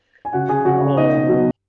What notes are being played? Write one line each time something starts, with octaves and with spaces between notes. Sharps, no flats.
G#5
C#3 F#4 F#5
C#3 G#4 G#5
C#3 F#4 F#5
C#3
B2 D#4 D#5
B2
B2 F#3 F#4